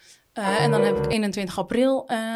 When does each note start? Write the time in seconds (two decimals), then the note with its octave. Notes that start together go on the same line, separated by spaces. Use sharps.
0.44 D4 A#4 C#5 F5 B5
0.58 D3
0.76 F#4 B4 D5
0.95 C#2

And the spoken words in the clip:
En dan heb ik 21 april